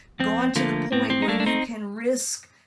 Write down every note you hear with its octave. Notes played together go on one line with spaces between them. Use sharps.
F2 C4
D3 F3 A3 A#3
A2 C4
C4
D#4
A3 A#3 D4
D4
C4 D#4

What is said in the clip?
gone to the point where you can risk